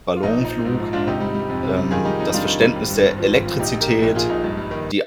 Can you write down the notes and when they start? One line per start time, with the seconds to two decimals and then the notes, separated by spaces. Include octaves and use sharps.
0.16 F4
0.23 A#1 D#4
0.37 F3
0.45 D#4
0.50 F3
0.65 G#2
0.79 F3
0.93 G#2 D4 F4
1.06 C3 D#4 G4
1.20 G3
1.34 G3
1.49 F2
1.63 C3
1.77 G3
1.91 D#3 F4 G#4
2.05 G3 D#4 G4
2.19 F2 D#4
2.33 G3 D4 F4
2.47 D#3
2.61 G3
2.76 G#1
2.90 G2
3.04 G2
3.18 F3
3.31 G#1
3.45 F3
3.59 A#1 D#4 G4
3.73 A#1
3.80 G4 A#4
3.87 A#2
4.01 A#1 G4 A#4
4.15 A#2 F4 G#4
4.29 A#1 D#4
4.44 G2
4.57 G3
4.71 D#3